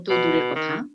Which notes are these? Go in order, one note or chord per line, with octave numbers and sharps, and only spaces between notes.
B2
D#3